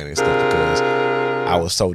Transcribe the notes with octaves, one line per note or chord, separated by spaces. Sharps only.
C3 D4 F4 G#4 A#4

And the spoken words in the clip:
any stuff because I was so